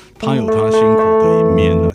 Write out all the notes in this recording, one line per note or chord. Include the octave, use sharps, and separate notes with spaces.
A3
A3
A3
A3
E3
F2